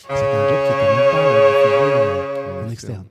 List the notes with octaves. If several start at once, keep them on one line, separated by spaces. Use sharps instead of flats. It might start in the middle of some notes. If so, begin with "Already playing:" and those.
C#3 C#5